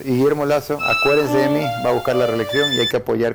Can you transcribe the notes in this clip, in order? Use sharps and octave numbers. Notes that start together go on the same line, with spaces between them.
E6
D4
F5
D5
A6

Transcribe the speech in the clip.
Y Guillermo Lazo, acuérdense de mí, va a buscar la reelección y hay que apoyar